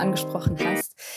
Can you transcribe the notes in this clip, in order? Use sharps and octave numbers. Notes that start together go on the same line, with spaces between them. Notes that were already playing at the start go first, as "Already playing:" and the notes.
Already playing: D#3 G3 C4
A#3 D#4 G4 B4